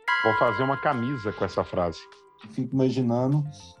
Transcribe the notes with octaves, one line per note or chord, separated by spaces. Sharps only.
B5 C6 F6 G#6 B6 C7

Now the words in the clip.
Vou fazer uma camisa com essa frase. Fico imaginando